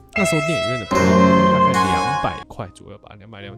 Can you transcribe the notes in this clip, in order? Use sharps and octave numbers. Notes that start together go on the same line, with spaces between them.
E5 C7 E7
A1 F#2 F#3 C5 C6
F#4 F#5 G#5